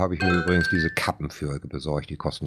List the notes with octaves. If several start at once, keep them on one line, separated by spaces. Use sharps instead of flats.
G4 B4 F#5 G6
E6
F#6
G6
G6
A6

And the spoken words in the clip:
habe ich mir übrigens diese Kappen für besorgt. Die kosten